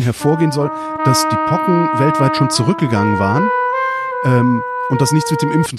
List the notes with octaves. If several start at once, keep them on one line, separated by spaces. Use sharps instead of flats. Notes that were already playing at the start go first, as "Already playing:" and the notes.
D4
D#4
D#4
E4
A#4
B4
C5
B4
A#4